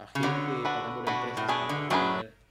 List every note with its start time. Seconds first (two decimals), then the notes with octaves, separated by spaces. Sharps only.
0.15 C#3
0.23 D3 B3 F#4 C#5
0.65 D4 F#4 B4
1.07 B2 D4 F#4 B4
1.37 A2
1.49 B2 D4 G#4 B4
1.69 D3
1.90 F#2 F#3 D4 G#4 B4